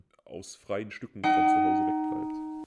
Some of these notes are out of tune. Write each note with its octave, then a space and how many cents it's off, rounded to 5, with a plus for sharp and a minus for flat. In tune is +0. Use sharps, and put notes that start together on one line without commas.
D#4 +0 F#5 +40